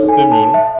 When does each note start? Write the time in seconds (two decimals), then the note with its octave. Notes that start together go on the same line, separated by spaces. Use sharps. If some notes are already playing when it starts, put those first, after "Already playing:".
Already playing: D#4 A4 C#5
0.09 G#5
0.32 A5
0.54 E5